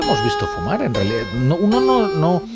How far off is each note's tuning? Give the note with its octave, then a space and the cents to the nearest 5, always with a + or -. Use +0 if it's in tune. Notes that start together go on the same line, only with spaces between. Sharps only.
G#4 -15
C5 +30
G4 -10